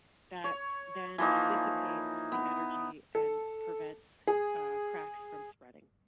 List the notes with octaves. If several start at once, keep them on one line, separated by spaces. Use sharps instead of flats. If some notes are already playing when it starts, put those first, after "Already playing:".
C#5
E3 F3 A#3 D#4
B3
A4
G#4